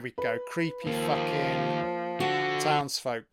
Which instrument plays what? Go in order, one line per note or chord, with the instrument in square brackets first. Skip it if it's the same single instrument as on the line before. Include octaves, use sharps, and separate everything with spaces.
[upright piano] B4
[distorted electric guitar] D#2 [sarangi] F3 [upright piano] A#3
[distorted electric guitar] D3 [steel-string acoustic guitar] F#4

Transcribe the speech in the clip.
we go. Creepy fucking townsfolk